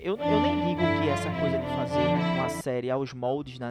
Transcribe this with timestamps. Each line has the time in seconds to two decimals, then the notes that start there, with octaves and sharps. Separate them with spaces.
0.21 F2 E3 D4
0.77 G2 D3 F3 E4
1.06 F4
1.33 F2 C3 F3 E4
1.62 D4
1.90 F2 D3 F3 D4
2.18 E4